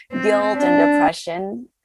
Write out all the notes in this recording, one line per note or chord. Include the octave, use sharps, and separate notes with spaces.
C4
D4